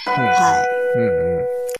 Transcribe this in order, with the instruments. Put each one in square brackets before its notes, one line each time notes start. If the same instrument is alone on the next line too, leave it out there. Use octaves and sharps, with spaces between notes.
[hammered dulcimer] B4 F#5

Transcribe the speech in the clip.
うんはい。うんうん。